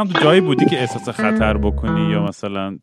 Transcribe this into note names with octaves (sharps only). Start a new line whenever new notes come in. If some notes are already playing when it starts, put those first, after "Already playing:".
E4
F#4
G5
A3
C#2
E3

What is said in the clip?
هم تو جایی بودی که احساس خطر بکنی یا مثلا